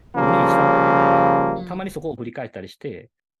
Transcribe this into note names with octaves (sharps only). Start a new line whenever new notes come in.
C#3 F3 G3 A#3